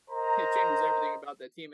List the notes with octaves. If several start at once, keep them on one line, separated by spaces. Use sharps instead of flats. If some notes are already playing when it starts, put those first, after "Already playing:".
A#4 C5 D#5 A#5